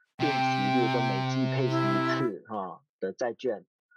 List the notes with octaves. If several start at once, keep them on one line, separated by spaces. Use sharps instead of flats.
C3 G4 G5
E4